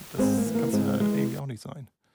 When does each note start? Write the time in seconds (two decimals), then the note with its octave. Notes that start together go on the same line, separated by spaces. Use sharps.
0.18 G#2 G#3 C4
0.37 A#3
0.46 E3
0.54 A#3
0.72 G#2 G#3 C4
1.00 E3 G#3